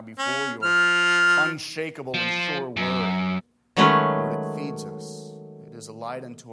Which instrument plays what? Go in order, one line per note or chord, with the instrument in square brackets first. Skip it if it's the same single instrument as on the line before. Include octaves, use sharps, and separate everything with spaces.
[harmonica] C#4
F3 F6
[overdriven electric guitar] F3
F#2
[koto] D#3 F#3 G#3 A3 C#4 B4